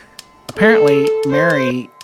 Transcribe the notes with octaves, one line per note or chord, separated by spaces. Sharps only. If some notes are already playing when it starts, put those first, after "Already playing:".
A4
C5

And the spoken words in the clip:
Apparently, Mary